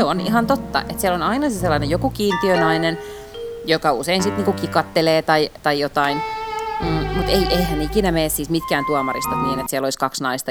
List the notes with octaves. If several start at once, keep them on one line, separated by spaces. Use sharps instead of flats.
E3 F#3
C#2 A#3
A#1
A#5 D6 A6 B6
G#4 E5 G5 F#6 A#6
A#4
G2
A4
G#1 G4
C6
D2 D#3 B3 A#5 D#6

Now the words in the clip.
se on ihan totta, että siellä on aina se sellainen joku kiintiönainen, joka usein sitten niin kikattelee tai, tai jotain, Mm, mutta ei, eihän ikinä mene siis mitkään tuomaristot niin, että siellä olisi kaksi naista